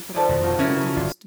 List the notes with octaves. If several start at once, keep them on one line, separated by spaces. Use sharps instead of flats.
F3 A4 B4 D5
F2 B2 D#3
D4 D#4 F4 F#4
C#3 C#4 E4 A#4
F#3 A3 B3
G1 D4 F4 E5